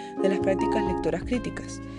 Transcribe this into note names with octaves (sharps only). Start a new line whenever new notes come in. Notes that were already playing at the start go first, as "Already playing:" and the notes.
Already playing: G#5
C#4 F4 G#4
C#4 F4 G#4 A#5
G#5
G#5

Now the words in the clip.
de las prácticas lectoras críticas,